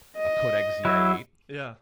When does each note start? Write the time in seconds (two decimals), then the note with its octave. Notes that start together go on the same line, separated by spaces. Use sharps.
0.17 D#5
0.85 F#3 E4